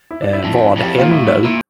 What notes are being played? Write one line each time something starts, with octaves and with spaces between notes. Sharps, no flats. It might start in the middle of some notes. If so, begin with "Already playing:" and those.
E4
D4
E4
F2
F2
G4
A#2 F4
A2 E4
E4
A#2 E4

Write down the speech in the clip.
Eh, vad händer